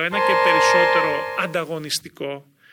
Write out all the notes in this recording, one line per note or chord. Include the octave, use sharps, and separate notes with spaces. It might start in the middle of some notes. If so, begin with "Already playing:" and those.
A#4 C5 D5 G#5 A5 C6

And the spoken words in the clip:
ένα και περισσότερο ανταγωνιστικό,